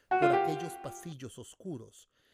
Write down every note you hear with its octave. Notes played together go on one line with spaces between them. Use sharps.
F#4
F4
G4